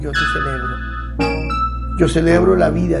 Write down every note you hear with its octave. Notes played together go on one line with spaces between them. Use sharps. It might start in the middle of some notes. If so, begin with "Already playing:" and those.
D#6 E6 F#6 G#6 A6
A#1 D#3 C#4 D7 E7
E6
A2